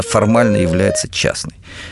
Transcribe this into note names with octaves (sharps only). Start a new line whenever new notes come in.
A#4
C#5
C5
C#5
D#5